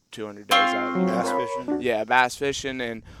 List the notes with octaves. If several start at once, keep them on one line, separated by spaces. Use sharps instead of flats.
C4 F4 C#6
F#3
A#4 C#5 B5
D4 F#4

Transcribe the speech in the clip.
200 days out of the year. Bass now. fishing, or? yeah, bass fishing, and